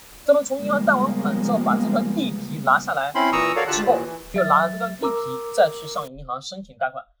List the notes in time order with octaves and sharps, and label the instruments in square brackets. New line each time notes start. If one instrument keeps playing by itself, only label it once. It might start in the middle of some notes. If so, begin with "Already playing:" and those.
[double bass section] C#3 F3 G3 G#3 A#3 B3
[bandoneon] C4 C#4 E4 B5 C6
A#2 E3 A#5 C#6 D#6 E6
F#4 A4 A#4 C#5 D5 F5
D3 F4 G4 A5 F#6
D#2 A#2 E3
E3
[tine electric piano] F#3 E5 A6
A#4 A#5 D6 E6